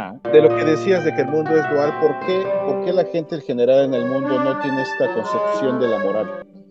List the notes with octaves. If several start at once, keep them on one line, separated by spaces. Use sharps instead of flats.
A#2
D#5
G5
F#4
E5
C4
C5
G3
D#3
C#5
D4
A5
F#3
G#3
A3
C#5
F3